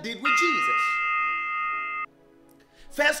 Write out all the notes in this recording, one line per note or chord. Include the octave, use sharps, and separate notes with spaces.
D#6 F6 A#6 C7 D#7 E7